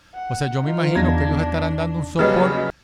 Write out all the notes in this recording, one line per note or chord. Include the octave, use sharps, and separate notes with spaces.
F#5
D#4 F4
E2 D4 D#4 G#6 A#6
C#3 F#3 G3 B3 C#4 G#4 B4 D#5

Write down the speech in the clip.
O sea, yo me imagino que ellos estarán dando un support